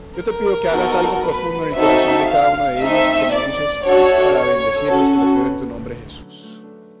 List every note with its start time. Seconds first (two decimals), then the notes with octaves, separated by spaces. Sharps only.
0.17 A#4
0.70 B3 D#4 F#4 A4
1.22 B4
1.74 C4 D#4 F#4 A4 E5
2.27 F5
2.79 A3 C4 D#4 E5
3.32 D5
3.84 D4 F#4 A4 C#5
4.37 C#5
4.89 C#4 F#4 A4